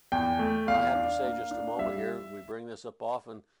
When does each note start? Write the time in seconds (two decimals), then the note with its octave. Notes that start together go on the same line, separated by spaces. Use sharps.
0.12 E2 G5
0.39 A3
0.67 E2 F5
0.95 D4
1.24 A#3
1.51 D4
1.79 G3 E5